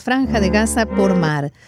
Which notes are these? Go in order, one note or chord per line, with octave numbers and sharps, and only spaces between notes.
D2
G3 C4 A#4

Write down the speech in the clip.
franja de Gaza por mar.